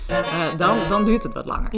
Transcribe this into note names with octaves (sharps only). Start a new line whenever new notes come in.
A2 F3
A#3 C#4
A2 D#3 C4
C#5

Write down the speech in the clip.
uh, dan, dan duurt het wat langer.